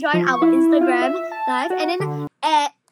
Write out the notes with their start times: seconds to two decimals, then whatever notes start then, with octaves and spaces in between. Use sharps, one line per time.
0.13 F3
0.27 C#6
0.42 E4
0.81 F4
1.02 E5
1.32 A5
1.70 F#4
2.00 D3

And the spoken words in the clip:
join our Instagram live. And then at